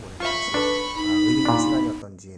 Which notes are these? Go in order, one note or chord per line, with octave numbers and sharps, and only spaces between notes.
F4 C5 E5 B5 C#6
D4 A4 B4
D#4 B5
A#2 D4